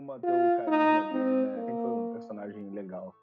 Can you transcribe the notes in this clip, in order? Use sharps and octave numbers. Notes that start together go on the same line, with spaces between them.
F4
D#4
C4
A#3